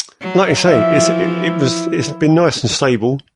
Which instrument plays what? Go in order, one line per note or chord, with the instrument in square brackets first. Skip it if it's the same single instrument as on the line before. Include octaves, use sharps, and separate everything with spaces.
[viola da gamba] F#3
[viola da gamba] E3 F3 [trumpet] E5
[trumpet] E4